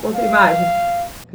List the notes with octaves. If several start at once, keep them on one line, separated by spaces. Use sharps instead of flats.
F5